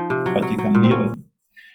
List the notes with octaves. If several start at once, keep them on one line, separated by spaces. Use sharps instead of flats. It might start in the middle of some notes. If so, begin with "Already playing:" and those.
Already playing: F3 D#4
C3
F#3
F#3
F#3
A#2
C4
F#3 C#4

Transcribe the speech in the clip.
wat jy kan lewer.